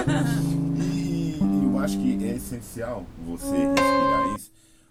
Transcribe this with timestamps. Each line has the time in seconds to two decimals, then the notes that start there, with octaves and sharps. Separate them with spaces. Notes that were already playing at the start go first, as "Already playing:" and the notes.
0.07 C#3 E3
1.41 G3 D4
3.44 C#4
3.77 C5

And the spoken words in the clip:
E, e- eu acho que é essencial você respirar isso,